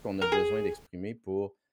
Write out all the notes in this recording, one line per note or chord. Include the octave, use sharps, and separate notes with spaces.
A#4
G#4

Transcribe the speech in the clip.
qu'on a besoin d'exprimer pour